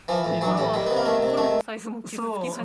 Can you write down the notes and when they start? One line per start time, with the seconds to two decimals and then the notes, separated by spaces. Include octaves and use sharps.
0.08 E3 F3
0.25 A2
0.41 E3 F#3
0.57 A2 G3
0.74 D#3 G3
0.87 C3 B3
0.97 A#3
1.05 D#3 A3
1.22 C3
1.37 D#3 A3